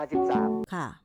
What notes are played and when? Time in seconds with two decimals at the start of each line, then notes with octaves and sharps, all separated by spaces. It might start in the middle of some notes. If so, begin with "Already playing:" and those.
0.14 C#4 F#4
0.35 A3